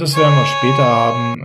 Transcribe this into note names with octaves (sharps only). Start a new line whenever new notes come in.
C#5 G#5